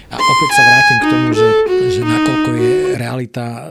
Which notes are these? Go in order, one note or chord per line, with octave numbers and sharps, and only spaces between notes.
C6
G#5
D#4
A4
F#4
D#4
F#4